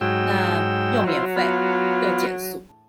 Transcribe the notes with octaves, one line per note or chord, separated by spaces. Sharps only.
G#2 F#3 G5 E6
E4 F4 C5
B3 F4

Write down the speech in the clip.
那又免费又减速。